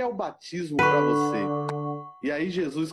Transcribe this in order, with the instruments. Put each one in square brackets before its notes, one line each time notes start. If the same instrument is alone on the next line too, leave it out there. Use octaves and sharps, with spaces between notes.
[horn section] D3 [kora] B4 [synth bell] F#5 C#6